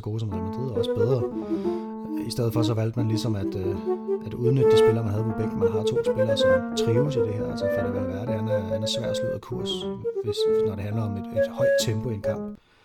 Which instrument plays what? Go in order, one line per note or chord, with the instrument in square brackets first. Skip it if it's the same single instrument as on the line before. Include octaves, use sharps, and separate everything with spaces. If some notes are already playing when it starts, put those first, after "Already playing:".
[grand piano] A3
[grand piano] B3 [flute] A#4
[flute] B4
A#4
G#4
[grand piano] B3 [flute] F#4
[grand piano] A3
[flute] E4
[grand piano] G#3
[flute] E4
[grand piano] G3
[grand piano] A3 [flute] F4
[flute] D#4
D#4
[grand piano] A3 [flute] D4
[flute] D#4
E4
[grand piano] G3 [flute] E4
[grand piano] F#3
[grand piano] G3 [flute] F4
[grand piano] A3
[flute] F#4
G4
A4
A4
[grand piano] A3
A#3
A3
A#3
A3
[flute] A#4
A4
A4
A#4
[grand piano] A3 [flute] B4
[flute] C5
[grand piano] C4 [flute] C#5
[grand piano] B3 [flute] C5
[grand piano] A#3
A#3
[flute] A4
A#4
[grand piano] A3 [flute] B4
[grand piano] C4
[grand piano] B3 [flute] A#4
[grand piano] B3
B3
A#3
[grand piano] B3 [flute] D5
[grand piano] B3
A#3
B3
B3
C4
B3
[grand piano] A3 [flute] C#5
[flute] C5
C#5
C#5
C#5
C5
[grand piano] F#3
G3
F#3
G3
[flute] A#4
G4
G#4
A4
[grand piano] A3
A#3
[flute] C#5
C#5
[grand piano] A3
[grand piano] G#3 [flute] C#5
[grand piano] G#3